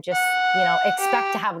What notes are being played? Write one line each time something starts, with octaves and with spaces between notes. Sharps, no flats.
F#5
G4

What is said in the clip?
just, you know, expect to have